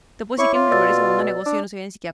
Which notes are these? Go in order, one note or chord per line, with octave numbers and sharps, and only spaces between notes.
E4 C#5 E5 C#6 D6
F4
B2 D5 E6 A6
D4